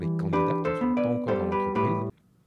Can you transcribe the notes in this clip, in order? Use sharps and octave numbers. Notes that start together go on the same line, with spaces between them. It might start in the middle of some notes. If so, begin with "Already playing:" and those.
Already playing: E3 G3
D4 G4 B4
A4 C5
B3
B4 D5
G3 A4 C5
G4 B4
A2 G4 B4